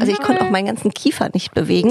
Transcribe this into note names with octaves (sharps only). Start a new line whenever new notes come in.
G#4
C#4
G#4
F#4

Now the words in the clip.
Also ich konnte auch meinen ganzen Kiefer nicht bewegen.